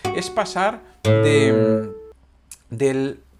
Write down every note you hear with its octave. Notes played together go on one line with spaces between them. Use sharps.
F#4
A2